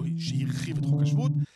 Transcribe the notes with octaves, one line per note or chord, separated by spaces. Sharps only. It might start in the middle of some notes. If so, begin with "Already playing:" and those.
Already playing: E3
B2
C#3
D3
C#3
D3